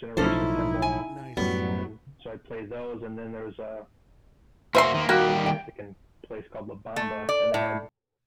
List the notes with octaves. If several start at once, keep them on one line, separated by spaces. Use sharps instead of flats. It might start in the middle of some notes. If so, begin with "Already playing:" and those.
B1 A2 F3 C#4 D#4 E4 A4 C5
G#5
F#2 A2 F#3 G3 B3
A#3 F#4 C5 E5 C6
D#3 A#3
D#3 G3 A#3 F#4 G4
G5
A3
D5
A2